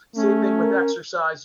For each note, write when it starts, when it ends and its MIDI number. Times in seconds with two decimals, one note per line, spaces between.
0.16 0.70 57
0.16 0.91 61
0.62 0.95 70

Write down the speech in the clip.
Same thing with exercise.